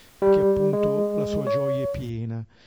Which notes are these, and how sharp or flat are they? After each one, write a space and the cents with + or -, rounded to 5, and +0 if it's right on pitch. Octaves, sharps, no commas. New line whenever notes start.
G3 +0
G#3 -15
C#5 +25